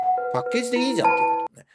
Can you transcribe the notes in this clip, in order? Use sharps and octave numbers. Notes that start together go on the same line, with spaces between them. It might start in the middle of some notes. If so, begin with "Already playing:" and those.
Already playing: F#5
B4
B4
E4
B4 A5